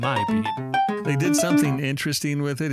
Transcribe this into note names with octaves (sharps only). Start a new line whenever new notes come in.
C#5
A#5
A3
A5
C3
G5
G#3
C#3
D4
E5
D4
C#2